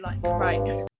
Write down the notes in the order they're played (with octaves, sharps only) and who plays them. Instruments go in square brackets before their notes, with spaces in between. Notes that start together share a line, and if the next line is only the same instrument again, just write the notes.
[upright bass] G1 F2
[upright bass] G#1 [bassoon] F3
[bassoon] G2